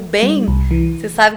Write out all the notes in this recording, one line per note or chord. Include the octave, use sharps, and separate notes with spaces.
G3
C2
E3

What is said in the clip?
bem, você sabe